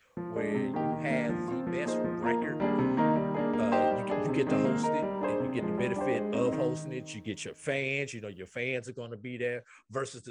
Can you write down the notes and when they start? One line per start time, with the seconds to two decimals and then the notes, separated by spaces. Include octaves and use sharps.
0.17 F3
0.36 G#3 D4
0.55 C3
0.74 D#3 A#3 D#4 G4
0.92 D#3
1.10 A#3 D4
1.29 F3
1.48 C4 F4
1.67 F3
1.85 A#3 D#4 G#4 C5
2.04 F3
2.23 A#3 F4 A#4
2.42 D#3
2.60 G3 A#3 D4 G#4
2.79 C3
2.97 D#3 A#3 D#4 A#4
3.16 G3
3.34 A#3 D4 G#4
3.53 A#3
3.72 D#4 G4 C5
3.91 G3
4.10 D4 G#4
4.29 C3
4.47 D#3 G#3 C4
4.65 A#3
4.83 D#4 A#4
5.02 G3
5.21 D4 G#4 C5
5.40 C3
5.59 F3 G#3
5.78 G3
5.96 D4 G4 C5
6.15 G#3
6.33 C4 D#4
6.52 D#3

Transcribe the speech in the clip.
where you have the best record uh, you you get to host it and you get the benefit of hosting it. You get your fans, you know, your fans are going to be there versus the